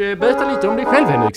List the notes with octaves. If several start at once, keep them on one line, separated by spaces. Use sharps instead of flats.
C#4 G#4 A4 C#5
G#4 B4
G#4
A4
B3 D#4 G#4 B4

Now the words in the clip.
eh, berätta lite om dig själv Henrik